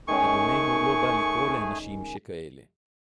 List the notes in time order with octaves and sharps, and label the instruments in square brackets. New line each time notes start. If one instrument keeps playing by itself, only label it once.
[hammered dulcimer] D#3 G#3 C#4 [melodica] A3 G#4 G#5 [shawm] C#6